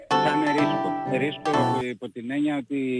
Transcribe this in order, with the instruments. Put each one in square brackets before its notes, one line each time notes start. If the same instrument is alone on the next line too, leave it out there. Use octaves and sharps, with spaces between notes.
[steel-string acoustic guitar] D3 G3 C4 [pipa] F#4 A4
[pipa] A4
[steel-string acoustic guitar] F#2 D3 G3 D4 [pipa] E4 G4
[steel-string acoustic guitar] F#2 D3 G3 D4
[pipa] G4
[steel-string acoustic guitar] B2 F#3 C4 E4 [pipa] F#4 A4